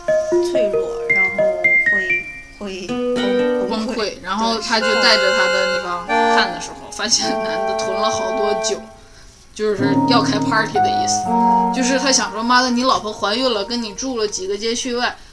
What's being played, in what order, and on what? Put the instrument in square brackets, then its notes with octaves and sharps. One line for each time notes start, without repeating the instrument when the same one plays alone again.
[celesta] D#5
F4
D#5
A#4
C7
D#5
C7
A#6
D7
[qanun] B3
B3 A#4 F#5 G5
D4
[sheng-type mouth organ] C5 F6 F#6
A#3 D4 D5 G5
[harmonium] A3 G5
[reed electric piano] A#2 C4 C#4 [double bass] D#3 [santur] D#4 F#5
[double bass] G#2 [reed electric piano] F#5
[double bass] F#3 A#3 [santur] A4 A#5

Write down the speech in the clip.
脆弱，然后会会崩崩溃然后他就带着他的那方看的时候，发现 男的囤了好多酒，就是要开 party 的意思。就是他想说，妈的，你老婆怀孕了，跟你住了几个街区外，